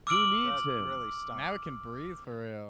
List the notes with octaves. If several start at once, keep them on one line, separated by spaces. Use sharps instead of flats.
D6 E6 F6 D7 F#7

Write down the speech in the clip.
Who needs That him? really stunk. Now it can breathe for real.